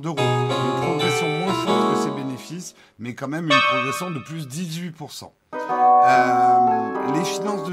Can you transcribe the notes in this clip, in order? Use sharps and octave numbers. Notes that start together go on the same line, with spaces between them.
B2 D#4 G#4 A#5 D#6
C3 C#4 F4 D#6
D3
G4 A4 F#5 G5 A5
E4 F4 A#5
G#3 A#3 C#4 E4 F#4
D5 C#6 D#6 E6 G6
D#4 B4 D#5
B3 F#4 C#5 D5
C4 F#4 F#5
A4 G#5
G3 D#4 G#4 B5
C#4